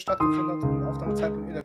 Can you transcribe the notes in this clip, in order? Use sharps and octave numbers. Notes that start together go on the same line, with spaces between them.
E6
D#3 C6 D#6
C#2
G#3